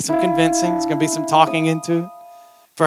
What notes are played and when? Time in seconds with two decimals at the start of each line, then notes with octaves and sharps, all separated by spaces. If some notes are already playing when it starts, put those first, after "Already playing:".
0.09 E4 F5
0.64 D4
1.47 D#6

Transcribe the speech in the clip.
some convincing. It's gonna be some talking into it. For